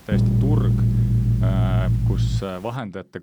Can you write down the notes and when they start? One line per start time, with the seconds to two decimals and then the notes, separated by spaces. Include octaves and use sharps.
0.12 A1 A#2 G3